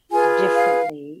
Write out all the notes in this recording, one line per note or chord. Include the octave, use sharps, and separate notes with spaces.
F4 G#4 B4 G#5
F5